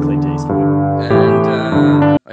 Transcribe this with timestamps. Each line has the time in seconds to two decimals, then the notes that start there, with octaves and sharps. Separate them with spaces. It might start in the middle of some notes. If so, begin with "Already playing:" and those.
Already playing: E2 D3 D4
0.49 G2 D3
1.10 A2 E3 G4
1.72 G2 D3
2.02 D4